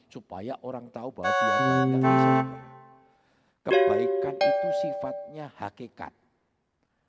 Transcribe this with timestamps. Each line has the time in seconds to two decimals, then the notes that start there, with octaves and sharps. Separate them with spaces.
1.24 C#5 F#5
1.59 C3
2.03 A3 C4
3.71 F#4 G4 C#5 F5
4.41 D5 G5